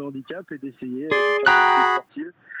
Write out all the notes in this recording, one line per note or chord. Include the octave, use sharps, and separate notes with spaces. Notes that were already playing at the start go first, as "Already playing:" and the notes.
G#4 D5 C6
F#4 G#4 G5 A#5 B5 F#6